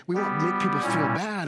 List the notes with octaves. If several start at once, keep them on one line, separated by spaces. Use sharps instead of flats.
G3 B3 G4
A#2 G3 C#4 E4